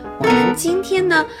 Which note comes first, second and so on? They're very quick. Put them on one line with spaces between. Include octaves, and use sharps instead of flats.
A4 A#4 B3